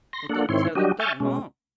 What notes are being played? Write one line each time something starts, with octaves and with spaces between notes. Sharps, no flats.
C6 A#6
A#3 D4 A4 F#5
G#2 D#3 C4 E4 C#5 C6
F#3 G3 D4 F#4 G4 D#5
E5 G#5 C#6 F6 G6 A6
B2 G#3 C#4